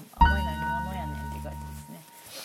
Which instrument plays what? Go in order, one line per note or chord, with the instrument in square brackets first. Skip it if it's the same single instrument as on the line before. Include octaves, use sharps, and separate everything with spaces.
[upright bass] D2 [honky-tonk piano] A#5 F#6